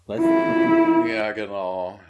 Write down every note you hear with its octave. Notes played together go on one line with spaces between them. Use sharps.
E4